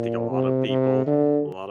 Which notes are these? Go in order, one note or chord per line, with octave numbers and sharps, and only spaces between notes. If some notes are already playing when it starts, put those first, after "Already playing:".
Already playing: A#2
C3
C3
D3